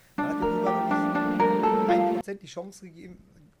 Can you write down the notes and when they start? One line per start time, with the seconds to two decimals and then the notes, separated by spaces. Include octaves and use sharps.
0.18 F3 A3 D4
0.42 A#4
0.66 G4
0.91 G3 A#3 D4
1.15 D4
1.40 A#4
1.63 A4
1.88 F4